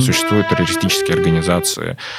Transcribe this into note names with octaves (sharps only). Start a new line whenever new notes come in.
E4
G4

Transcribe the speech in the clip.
существуют террористические организации.